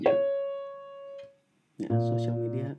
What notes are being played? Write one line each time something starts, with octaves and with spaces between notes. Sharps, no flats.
C#5
A#2